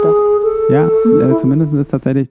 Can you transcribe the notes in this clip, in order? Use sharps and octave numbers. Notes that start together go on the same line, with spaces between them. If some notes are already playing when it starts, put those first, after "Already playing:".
Already playing: G#4
A4
E4